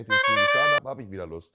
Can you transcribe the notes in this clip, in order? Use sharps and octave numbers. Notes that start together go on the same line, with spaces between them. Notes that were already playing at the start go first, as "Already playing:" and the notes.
C5
C#5
D5
D5